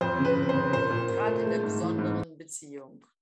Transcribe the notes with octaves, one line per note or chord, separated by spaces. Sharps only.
F2 C5
C#3
B4
C#3
C5
C#3
A#2 C5
A#2
A#2
A3
G#3
G#2
E3
G#2